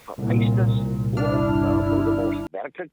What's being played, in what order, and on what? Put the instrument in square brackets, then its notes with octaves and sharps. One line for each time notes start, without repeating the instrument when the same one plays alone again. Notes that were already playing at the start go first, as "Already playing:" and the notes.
[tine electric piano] C2 [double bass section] A#2
[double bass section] G1 [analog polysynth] D4 F6 [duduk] E4